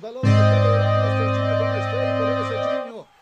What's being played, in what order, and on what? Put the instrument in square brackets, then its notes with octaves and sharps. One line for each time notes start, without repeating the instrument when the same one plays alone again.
[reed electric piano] G#2 [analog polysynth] C4 D5 D#5